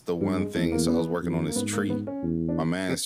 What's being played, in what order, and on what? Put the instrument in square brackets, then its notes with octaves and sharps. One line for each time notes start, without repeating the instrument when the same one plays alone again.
[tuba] G2 [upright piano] G3
[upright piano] G#3
[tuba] E2 [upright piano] A3
[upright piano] A#3
B3
[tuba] F2
[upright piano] A#3
[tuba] G#2 [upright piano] B3
[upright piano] A#3
B3
C#4
[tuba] E2
[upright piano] D4